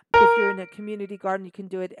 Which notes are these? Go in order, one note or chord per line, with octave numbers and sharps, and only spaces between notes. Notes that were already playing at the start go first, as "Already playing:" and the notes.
A#4